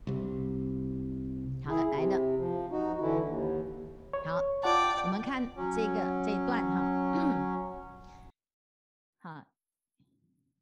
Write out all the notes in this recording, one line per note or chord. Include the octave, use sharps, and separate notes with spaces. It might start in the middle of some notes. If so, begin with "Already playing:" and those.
C2 C3
E4 G#4
C3
F3
D#4 F#4
D3 E3 E4
D#2
C#5
F4 D5 F#5 G5 A5
F#3 C#4